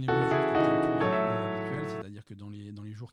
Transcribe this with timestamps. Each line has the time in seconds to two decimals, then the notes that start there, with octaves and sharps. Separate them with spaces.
0.08 C#3 E3 F#4 A4
0.21 A4
0.31 E4 G#4
0.55 C#3 E3 D#4 F#4
1.00 A2 F#3 A4 C#5
1.13 E5